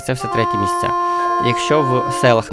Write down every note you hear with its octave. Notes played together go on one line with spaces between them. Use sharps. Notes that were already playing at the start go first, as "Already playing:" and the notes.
G4
F4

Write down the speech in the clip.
це все треті місця. Якщо в селах